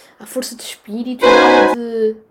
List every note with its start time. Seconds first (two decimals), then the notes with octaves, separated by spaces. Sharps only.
1.22 C#4 D#4 F#4 B4 C5 G#5